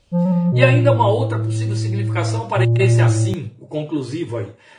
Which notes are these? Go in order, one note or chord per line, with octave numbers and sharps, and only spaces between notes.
F3
F#3
F3
B2
A#2
A2
A#2
A#2
A2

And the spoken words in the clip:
E ainda uma outra possível significação para esse assim, o conclusivo aí.